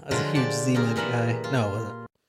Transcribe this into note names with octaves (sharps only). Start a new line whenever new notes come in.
D3 F3 F#3 G#3 F4 A#4
G4 D5 A5
C4 F4 G4 G#4 A#4
A#2 E3 A#4 E5 B5
F4